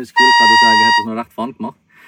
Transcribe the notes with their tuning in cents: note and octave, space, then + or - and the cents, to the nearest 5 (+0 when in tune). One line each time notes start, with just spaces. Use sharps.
A#5 +25